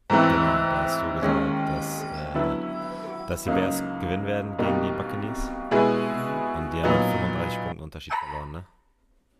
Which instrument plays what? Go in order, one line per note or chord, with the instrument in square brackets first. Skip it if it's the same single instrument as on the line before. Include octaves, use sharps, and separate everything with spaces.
[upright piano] G#2 E3 A3 C4 E4
D#2 D#3 G#3 C#4
D3 F#3 B3 E4
C#2 C#3 F#3 A#3 D#4
C2 B2 G3 A#3 D#4
B2 G#3 B3 E4 G#4
A#2 F#3 B3 D#4